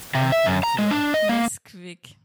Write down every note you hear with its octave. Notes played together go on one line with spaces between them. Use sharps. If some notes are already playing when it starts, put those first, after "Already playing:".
C3
E5
F#2
A#5
G#3
D4
D#5
A#3